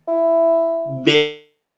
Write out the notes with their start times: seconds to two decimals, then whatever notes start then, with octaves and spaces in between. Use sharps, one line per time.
0.08 E4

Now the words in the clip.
bem,